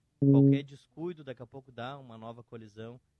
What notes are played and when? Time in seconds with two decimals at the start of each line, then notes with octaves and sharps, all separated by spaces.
0.22 C#3